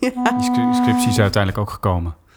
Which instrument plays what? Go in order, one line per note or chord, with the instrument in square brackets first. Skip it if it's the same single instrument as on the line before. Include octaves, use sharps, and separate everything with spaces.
[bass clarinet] B3